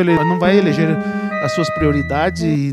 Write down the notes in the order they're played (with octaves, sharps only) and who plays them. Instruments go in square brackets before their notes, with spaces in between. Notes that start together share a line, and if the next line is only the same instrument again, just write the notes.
[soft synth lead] A4 [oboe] A#5
[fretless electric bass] G3 [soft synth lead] G#3 [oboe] G4
[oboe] D#5 [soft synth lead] B6
[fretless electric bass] E2
[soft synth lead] A3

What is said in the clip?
ele não vai eleger as suas prioridades e